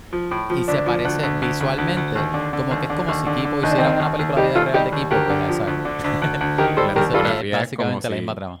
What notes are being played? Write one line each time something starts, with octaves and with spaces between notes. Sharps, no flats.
F3
A2
F3
D2 D4
F3
D2
D2
D2
D2
D2
D2
D#2
D3
D3
D#2
D3
D#2
D3
D3
D#2 D#4
D4
D#3 C4 D#4
D#2
D#2
G3 D#4 G4
D#2 F4 A4
G3 D#4 G4
D#2
D2 G4 A#4
D3
F3
D2
D3
D2
D2
D2
D#3 G4 A#4
G3 A4 C5
D#2 G4 A#4
G3 F4 A4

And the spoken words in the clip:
Y se parece visualmente, como que es como si Kipo hicieran una película vida real de Kipo, pues a esa es. Y la Eso es tipografía es, como, básicamente la misma trama.